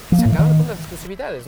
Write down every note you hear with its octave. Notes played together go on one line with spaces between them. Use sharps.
F3
A#3
A2
E3
D#3